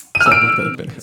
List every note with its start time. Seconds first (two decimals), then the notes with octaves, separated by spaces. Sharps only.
0.15 D#7
0.20 F6
0.26 E6
0.32 D7